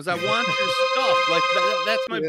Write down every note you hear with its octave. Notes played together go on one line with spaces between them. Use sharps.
C5 C6 D#6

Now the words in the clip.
Is I want your stuff. Like that, that that's my yeah.